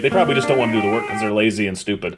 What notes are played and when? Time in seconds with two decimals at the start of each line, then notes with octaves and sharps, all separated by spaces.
0.12 A#3
0.27 A#3
0.43 D4
0.60 D#4
0.76 G4
0.93 G#4
1.09 G4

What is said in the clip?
They probably just don't want to do the work because they're lazy and stupid.